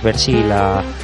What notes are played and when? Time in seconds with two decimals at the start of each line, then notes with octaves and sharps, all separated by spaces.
0.12 D2
0.33 G#3
0.59 A#4
0.74 C4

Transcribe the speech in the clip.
ver si la,